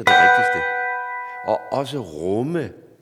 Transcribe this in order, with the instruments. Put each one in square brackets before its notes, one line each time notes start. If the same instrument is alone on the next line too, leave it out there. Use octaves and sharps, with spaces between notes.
[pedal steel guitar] B4 G5 [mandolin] F#5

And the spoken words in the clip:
og det rigtigste. Og også rumme,